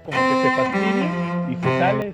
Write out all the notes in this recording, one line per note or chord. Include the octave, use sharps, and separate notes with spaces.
C4
G3
F3
C3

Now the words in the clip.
como que se fastidia y se sale,